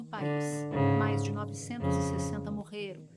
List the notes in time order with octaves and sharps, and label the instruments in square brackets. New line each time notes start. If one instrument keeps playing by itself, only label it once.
[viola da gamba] D3
[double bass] G#2 [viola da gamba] C#3
[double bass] F2 [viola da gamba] C#3